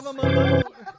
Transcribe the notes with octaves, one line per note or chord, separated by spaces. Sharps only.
F#2 C3 E3 C#4 C5 D6